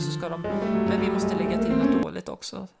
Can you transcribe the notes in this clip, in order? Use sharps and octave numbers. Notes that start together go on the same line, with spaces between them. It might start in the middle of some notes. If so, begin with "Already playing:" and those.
Already playing: F3
G#3
G3
A3
F#3
F#3
G3
G#3
A3
A#3
C4
C#4